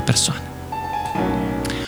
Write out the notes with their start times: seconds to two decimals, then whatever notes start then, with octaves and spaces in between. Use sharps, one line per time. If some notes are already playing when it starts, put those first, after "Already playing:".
Already playing: F1 E2 C3 E3 G3 G#5
0.72 A5
0.84 A5
0.93 G#5
1.05 A5
1.15 B1 A2 F#3 A#3 C#4 G#5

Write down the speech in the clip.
persoane.